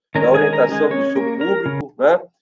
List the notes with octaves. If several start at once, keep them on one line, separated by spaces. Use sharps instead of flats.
D#3 G#3 C#4 A#4 A#5
G#4 G#5
A#4 A#5
G#3 G#4
C#4 C#5
A#3 A#4
A#4 A#5
C#3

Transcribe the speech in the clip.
da orientação do seu público, né?